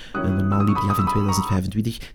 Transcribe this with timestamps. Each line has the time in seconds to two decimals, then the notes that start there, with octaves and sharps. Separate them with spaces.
0.14 D#3 F#3 C#4 E4 D#6 F#6
0.52 E6
0.60 D#6
0.68 C#6
0.75 B5 D#6
0.90 D#6
0.99 E6
1.07 B5 D#6
1.28 A#5 C#6